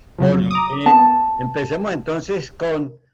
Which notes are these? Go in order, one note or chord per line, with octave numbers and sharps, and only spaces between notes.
F2 C#3 F#3
A#5 D6 D#6
B3 A5